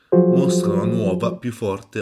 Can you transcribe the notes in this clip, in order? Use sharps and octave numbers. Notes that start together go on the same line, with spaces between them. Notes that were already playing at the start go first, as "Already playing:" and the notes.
F3 F#3 F4 F#4 G#4 C5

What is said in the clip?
mostra una nuova, più forte